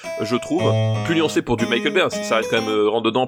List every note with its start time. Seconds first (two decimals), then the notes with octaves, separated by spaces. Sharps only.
0.04 E4
0.59 A2
0.94 G#2
1.59 G#3
2.12 G#3
2.42 B4
2.57 C4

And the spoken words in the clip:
je trouve plus nuancé pour du Michael Bay, ça reste quand même euh, rentre dedans,